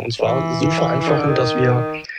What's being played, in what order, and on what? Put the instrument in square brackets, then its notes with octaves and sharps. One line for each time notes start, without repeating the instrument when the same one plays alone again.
[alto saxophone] E3
E3
E3
D#3
D3
D#3
D#3